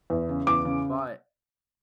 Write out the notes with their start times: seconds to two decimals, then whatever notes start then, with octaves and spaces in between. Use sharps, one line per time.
0.10 E2
0.29 C#3
0.47 E2 D6
0.65 C#3